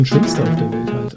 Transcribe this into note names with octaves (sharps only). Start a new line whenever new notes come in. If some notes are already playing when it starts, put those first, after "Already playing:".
A#2 G#3
A#2 E3
D#3
A#2 E3
A#2
A#2
G#3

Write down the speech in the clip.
und Schönste auf der Welt halt.